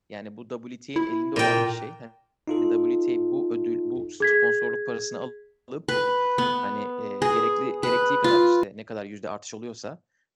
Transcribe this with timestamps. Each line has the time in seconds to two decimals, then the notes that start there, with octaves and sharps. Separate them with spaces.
0.96 E4
1.36 A#2 G5
2.48 D#4 F4 A4
4.20 G#4 G#6 B6
5.88 B4
6.38 B3
7.22 G#4
7.83 B4
8.24 F4